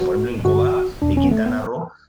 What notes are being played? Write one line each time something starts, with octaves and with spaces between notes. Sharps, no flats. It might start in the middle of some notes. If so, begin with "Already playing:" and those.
Already playing: F#4
G2 D3 F#4
E2 B2 D4
C#4
B3
A3
B3